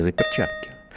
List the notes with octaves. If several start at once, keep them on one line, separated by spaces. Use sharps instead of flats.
D#5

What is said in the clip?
за перчатки.